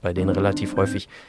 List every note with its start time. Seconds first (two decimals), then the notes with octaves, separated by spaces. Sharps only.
0.16 D3 F3 G3 G#3 C4 D4
0.28 B3 D4 D#4 C5
0.76 G#2 C4 G6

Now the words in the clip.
bei denen relativ häufig